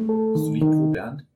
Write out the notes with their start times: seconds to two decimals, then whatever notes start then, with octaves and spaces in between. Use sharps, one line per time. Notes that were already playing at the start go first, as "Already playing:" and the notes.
Already playing: A3
0.09 A4
0.35 D#3
0.61 D#3